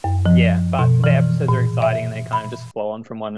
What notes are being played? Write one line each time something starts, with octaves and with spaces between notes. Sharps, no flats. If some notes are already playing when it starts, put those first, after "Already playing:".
F#2
F3
B2
E3
A#2
E5
B5